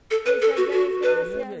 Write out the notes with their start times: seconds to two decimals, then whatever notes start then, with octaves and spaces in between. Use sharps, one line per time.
0.11 A4
0.26 B4
0.42 A4
0.57 F#4
0.73 F#4
1.03 B4